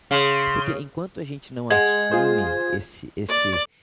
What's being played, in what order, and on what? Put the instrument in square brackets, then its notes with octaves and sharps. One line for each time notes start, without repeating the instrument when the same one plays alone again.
[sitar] C#3 [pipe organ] C6
[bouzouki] G#3 F#5 [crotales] G#6
[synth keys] F4 G#4 C5
[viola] D5